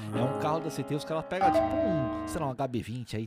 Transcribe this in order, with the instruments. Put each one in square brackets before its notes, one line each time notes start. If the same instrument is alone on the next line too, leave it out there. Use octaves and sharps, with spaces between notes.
[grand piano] C3 G#3 C#4
[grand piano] D#1 G#2 [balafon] G5
[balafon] E5